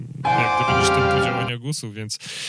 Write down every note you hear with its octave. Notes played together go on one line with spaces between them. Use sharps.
C5 D5 F5 F#5 G#5 D6
F2 C#3 G3 F5